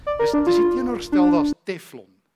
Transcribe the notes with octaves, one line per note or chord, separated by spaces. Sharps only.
D5
A#4
D4
F4
D4